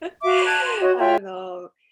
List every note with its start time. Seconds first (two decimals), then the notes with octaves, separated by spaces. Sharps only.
0.22 F#4 E5 F5 D6
0.45 A5 F#6 G#6
0.65 C6
0.80 F#4 C#5 D#5
0.98 F4 C#5 E5 G5